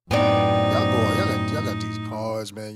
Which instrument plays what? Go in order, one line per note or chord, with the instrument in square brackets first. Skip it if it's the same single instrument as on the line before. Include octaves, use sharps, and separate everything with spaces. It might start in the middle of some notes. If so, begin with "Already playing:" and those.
[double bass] F#2 [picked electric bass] A2 [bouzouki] B3 C4 D5 [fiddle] D#4